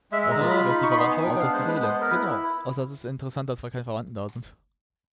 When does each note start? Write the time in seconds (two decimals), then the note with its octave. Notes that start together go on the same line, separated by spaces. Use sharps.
0.12 G#3 E5
0.31 A#5
0.41 F4
0.50 B5
0.69 D#4 B5
0.83 C#6
0.91 B5
0.97 B3 C6
1.11 G#5
1.25 D4 G5
1.40 F5
1.53 G#3 C5
1.68 B4
1.81 B3 C5
2.01 A#4
2.10 E4 B4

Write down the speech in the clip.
Außer, dass, Äh, dass die Verwandten, außer Holger dass, die, Zielenz, genau. außer dass es interessant ist, weil keine Verwandten da sind.